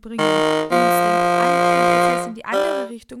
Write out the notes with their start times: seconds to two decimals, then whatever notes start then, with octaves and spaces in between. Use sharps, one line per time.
0.19 D#3
0.72 F3
2.52 G3